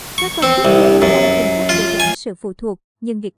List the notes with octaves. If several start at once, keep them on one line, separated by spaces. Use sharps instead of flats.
C#6
C4
C2
F#2
F4
G#5